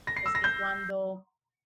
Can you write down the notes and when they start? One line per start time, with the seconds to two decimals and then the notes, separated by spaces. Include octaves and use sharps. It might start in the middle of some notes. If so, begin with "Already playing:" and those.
0.07 A#6
0.16 C7
0.26 E6
0.35 A#6
0.44 G6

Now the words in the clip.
es que cuando